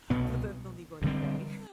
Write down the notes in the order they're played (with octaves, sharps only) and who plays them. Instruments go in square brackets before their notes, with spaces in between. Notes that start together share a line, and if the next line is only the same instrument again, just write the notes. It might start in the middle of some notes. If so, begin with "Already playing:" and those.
[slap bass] C2 B2 B3
D2 D3 G3 C4